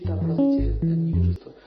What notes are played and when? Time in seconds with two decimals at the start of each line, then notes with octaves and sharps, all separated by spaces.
0.05 F#2
0.21 E3
0.38 C#4
0.59 G#1
0.82 E3
1.13 F2